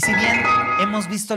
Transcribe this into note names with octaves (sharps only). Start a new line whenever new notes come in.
B6
G#6
C7
D#7
D#6